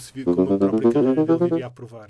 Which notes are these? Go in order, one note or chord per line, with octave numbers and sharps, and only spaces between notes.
F2
F#2
G2
G2
A2
A#2
D3
B2
C3
D#3
E3
F3
E3